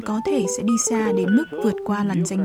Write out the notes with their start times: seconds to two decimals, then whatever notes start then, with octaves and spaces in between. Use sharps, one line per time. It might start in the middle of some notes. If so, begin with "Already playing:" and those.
0.10 A5
0.26 G4
0.45 B4
0.68 D#6
0.87 A4
1.06 A#4
1.28 F#6
1.58 G#4
1.73 G4
1.89 G3
2.03 E3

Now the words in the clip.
có thể sẽ đi xa đến mức vượt qua làn danh